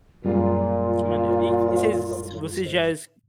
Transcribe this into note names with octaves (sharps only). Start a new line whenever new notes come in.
F#2 A#2 G3 G#3 F4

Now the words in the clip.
Que maneiro. E, e vocês, vocês já,